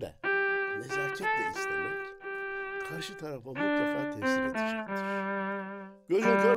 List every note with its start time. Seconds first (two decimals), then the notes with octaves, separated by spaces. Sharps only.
0.24 G4
0.90 G4
1.23 A4
1.56 G4
2.23 G4
3.56 D4
4.22 C4
4.55 A3
4.89 G3
6.22 G3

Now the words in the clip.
de nezaketle istemek karşı tarafa mutlaka tesir edecektir. Gözün kör